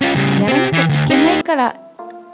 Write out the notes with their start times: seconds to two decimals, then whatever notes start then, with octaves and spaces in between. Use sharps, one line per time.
0.02 C#4 F4
0.16 C#3 G3
0.48 C4 G4
0.73 E3
0.89 D2
1.10 D#4 G4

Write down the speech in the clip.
やらなきゃいけないから